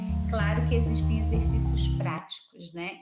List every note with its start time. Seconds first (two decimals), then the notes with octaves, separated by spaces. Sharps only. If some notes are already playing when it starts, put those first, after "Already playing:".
Already playing: F#3 A3
0.09 D#2
0.24 D#2
0.40 D#2 D#3
0.56 D#2
0.71 D#2
0.86 D#2 D#3
1.02 D#2
1.18 D#2
1.33 C2 E3
1.49 C3
1.65 C2
1.81 C3